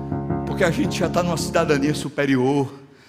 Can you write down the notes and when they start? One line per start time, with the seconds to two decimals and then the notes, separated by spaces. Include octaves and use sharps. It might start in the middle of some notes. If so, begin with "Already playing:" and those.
Already playing: C#2
0.11 C#2
0.30 C#2
0.47 C#2
0.66 C#2
0.84 C#2
1.03 C#2
1.21 F3
1.39 C#2
1.57 F3
1.76 C#3